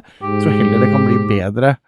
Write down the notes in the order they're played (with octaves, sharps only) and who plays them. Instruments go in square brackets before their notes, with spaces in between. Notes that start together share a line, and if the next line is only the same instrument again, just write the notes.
[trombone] G#2 [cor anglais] G4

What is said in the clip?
Jeg tror heller det kan bli bedre